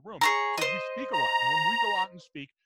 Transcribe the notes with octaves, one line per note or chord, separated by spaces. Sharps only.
G#4 C#5 A#5
C5 D#5
A#5